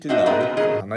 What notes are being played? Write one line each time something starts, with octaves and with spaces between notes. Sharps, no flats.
C4 D4 D#4 F#4 D#5 E5
G#3 B3 C4 F#4 A#4 B4
A#2 F3
D#3 F#3 G#4 D#5